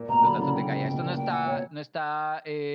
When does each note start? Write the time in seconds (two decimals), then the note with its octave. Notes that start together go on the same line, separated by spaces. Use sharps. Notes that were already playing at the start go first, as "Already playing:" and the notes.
Already playing: A#2
0.08 B2 A#5
0.23 D3 F#3 B5
0.39 C#3 E3 B5
0.54 C#3 E3 G5
0.69 A#2 C#3
0.85 B2
1.00 A#2
1.15 A#2 G5
1.31 F#5
1.46 B2 C#5